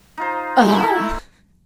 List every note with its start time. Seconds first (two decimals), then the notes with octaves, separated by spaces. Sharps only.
0.18 D#4 F4 C5
0.65 E4
0.96 A3